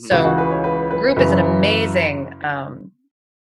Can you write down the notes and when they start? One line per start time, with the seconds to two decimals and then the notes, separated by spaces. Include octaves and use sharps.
0.11 C#2 C#3 E3 F#4
0.25 F#4
0.38 B4
0.51 C#5
0.64 B4
0.91 B4
1.17 F#2 C#3 E3 B4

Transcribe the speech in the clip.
So, group is an amazing. Um,